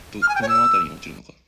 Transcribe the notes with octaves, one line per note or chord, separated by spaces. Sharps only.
F6
G#5
G5
C#5
E6